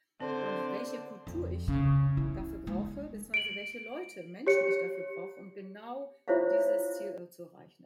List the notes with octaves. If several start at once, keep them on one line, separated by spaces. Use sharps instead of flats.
D3 C4 C5
F2
C#3
E4
G#3
D7 F#7
G4 C#5 C#7
E4 F4 C5 C#5 E5 F5